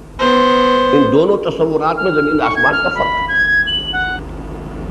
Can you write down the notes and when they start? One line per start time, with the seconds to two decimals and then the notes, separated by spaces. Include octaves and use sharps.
0.19 B3 C5
1.97 F6
2.42 C#6
2.56 G#6
2.72 F6
2.95 B5
3.28 G#6
3.67 F#7
3.93 F#5